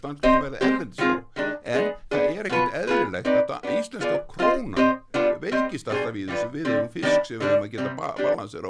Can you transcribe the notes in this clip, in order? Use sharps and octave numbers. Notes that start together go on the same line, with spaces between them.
C4 G4 C5 D#5
G#3 C4 G4 C5
D#3 G#3 C4 F4 G#4
D#3 G#3 D4 G4
G#3 B3 D4 G#4
B3 D4 G#4
B2 B3 F4 B4
B3 F4 G#4 B4
C4 D#4 B4 D5
B3 D4 G4
B3 F4 G#4 B4 D5
C4 F4 C5 D#5
C4 G4 C5 D#5
G3 B3 D4 F4
G3 C4 G4 C5 D#5
B2 G3 D4 G#4 C5
D3 G3 D4 F4 B4
D3 G3 C4
D#3 G3 B3 D4
D3 G3 D4
C3 G3 C4
G#3 D4 G4